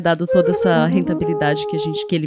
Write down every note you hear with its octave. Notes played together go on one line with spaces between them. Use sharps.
C5
A#4
G#4
A#4
A#3
C4
D#4
G#4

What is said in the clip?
dado toda essa rentabilidade que a gente que ele